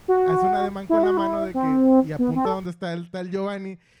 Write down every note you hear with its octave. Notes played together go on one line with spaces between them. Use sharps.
F#4
E4
F#4
E4
C4
B3
C4
A4